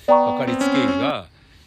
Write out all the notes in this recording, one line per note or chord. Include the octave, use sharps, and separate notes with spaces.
B3 D5 G5 A#5 C#6
C4
C#4
C4
C#4